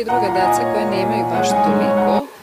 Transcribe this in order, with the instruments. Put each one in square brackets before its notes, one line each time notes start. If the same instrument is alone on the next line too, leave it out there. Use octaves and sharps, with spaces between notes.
[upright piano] A#2 F#5 A#5
A#2 F#5 A#5
F#5
A#2 D#5 G#5
A#3 C#5
A#2
A#2
A#3
A#3
G#3 C#5 F#5
G#2 D#5 G#5
G#2 C#5
G#2 C#5
G#3 F#5 A#5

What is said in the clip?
i druga deca koja nemaju baš toliko,